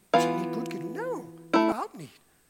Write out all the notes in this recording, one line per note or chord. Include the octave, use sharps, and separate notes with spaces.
E3 B3 F4 F5
A3 E4